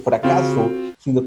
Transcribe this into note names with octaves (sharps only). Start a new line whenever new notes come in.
C#3 C4 F4 F#4